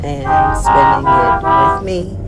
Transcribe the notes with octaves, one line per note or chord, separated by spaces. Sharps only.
G#3 D#4 G4 G5
G#3 C#4 G4 A#5
A#3 E4 G4 B5
G3 B3 E4 G4 B5